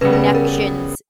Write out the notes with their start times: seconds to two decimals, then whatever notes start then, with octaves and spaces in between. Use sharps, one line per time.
0.01 C#3 G3 B3 B4
0.13 B4
0.35 A#4